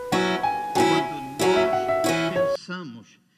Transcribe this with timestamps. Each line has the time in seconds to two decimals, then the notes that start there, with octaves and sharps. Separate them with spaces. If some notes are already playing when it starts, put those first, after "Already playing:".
Already playing: B4
0.12 F#3 C#4 E4 F#5
0.43 G#5
0.75 F#3 C#4 E4 G#5
1.39 F#3 C#4 E4 F#4
1.56 E5
1.73 F#5
1.88 E5
2.04 E3 C#4 E4
2.36 C#5